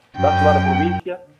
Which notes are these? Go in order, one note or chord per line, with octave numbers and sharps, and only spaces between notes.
F#2 G5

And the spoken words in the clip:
Está a assolar a província